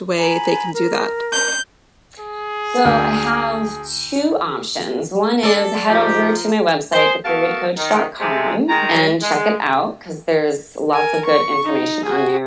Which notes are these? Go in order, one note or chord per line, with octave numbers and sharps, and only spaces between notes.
G#5 A#5 B5
A#4
G6
G#4
D2
A4 D5
G#2 F3 G4 A#4
G#4 C5
A3 B3 F#4 A#4 F5 A5
D#3
C3 G#3 A3
D#3 G#3 A#5
G#3
A#4 G#5
C#6
D#4
F#4 G#4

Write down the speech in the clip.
way they can do that? So I have two options. One is head over to my website, theperiodcoach.com, and check it out because there's lots of good information on there,